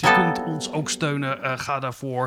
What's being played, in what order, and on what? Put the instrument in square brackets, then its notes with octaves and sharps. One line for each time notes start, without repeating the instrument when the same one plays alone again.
[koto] F#3 G3 A#3 B3 A4 D#5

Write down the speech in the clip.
Je kunt ons ook steunen. Eh, ga daarvoor.